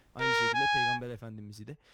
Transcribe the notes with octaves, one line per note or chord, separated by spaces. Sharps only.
A#4
G#5